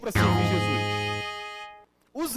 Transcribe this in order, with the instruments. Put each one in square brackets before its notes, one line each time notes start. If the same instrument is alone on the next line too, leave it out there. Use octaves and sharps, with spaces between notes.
[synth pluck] E2 F3 [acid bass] G#2 [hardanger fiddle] G#4 D#5